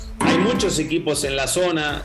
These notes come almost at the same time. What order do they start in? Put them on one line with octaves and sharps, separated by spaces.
G2 E3 C4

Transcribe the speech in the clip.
hay muchos equipos en la zona.